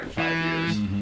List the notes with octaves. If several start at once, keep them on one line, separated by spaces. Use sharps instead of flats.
E3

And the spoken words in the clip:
in five years.